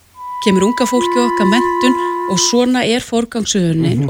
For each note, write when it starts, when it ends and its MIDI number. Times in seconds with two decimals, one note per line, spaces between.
0.17 2.68 83
0.96 2.45 65